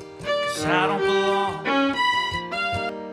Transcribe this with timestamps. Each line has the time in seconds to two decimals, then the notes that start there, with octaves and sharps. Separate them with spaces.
0.23 D5
0.58 D#3
0.98 G4
1.65 C#4
1.96 B5
2.52 F5